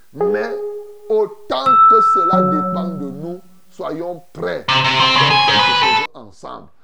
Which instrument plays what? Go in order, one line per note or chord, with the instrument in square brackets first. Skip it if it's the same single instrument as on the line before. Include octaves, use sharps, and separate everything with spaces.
[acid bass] G#4
[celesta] E6
[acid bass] F#3
[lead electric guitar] C3
C3
C4
C#3
G#5
G#2
B4
A4